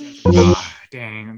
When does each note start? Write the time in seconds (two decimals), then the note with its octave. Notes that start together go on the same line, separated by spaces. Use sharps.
0.25 F#2 B4
0.28 F3
0.37 A#4